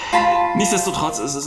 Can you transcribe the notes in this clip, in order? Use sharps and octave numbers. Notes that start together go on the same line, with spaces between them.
F4 A5 B5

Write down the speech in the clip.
Nichtsdestotrotz ist es